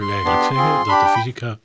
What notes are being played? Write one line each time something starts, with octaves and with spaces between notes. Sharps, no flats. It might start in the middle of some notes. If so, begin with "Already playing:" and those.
Already playing: C6
B3 D4 G4
C4 F4 G#4
D4 G4 B5
G5
B5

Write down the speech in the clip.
u eigenlijk zeggen dat de fysica